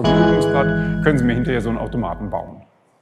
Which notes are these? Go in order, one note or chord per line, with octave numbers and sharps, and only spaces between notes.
G#1 E3 G#3 F#6 G#6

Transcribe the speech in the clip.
einem Übungsblatt, können Sie mir hinterher so einen Automaten bauen.